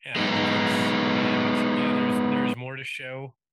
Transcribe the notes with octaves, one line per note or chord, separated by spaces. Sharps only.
G#3 B3 D#4